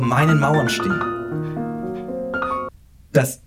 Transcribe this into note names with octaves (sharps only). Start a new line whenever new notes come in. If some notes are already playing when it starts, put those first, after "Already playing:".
C6
C#6
D#6
A3 F6
F6
A#2 A6
F#6
A#2 D#6
F6
A#2 D#6
D#3
A#3
F#3
C4
C4 F6
D#6
C#6